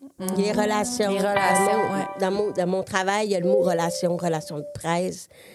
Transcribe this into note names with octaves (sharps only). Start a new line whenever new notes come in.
F#3
B3
D5 G5 B5
C5
D5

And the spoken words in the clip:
Mm. Les relations. Les relations, Dans mon, ouais. dans, mon, dans mon travail, il y a le mot relation, relation de presse.